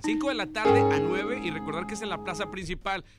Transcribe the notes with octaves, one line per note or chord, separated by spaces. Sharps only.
D#4
G#2 C#4 G#4 A#4 G5